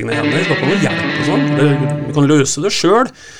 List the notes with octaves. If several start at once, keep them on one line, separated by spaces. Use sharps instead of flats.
D3
D3
E3
G3
F#3
F#3
G3
E3
C#3
D3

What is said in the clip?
egne hender. Vi skal ikke ha noe hjelp og sånn. Vi kan løse det sjøl.